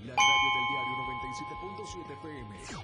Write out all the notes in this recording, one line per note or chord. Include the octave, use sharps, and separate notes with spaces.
G#5 C6 C#7 G7